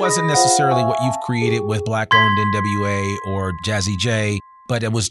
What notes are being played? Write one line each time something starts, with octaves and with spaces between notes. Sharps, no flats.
G#4 D#5 B5 D#6 A#6
F4 C5 F5 F#5
E5 F5 G#5 C#6
A5
G4 G#4
C6 G#6 B6